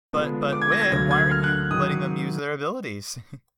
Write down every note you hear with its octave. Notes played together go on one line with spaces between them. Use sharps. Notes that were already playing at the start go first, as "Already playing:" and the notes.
D3 F3 G#3 B3 D4
D6
G#6
A#6
G#6
D2 D3 F#3 A#3 G#6
G#6
F6
F#6
G#2 D#3 F#3 D#6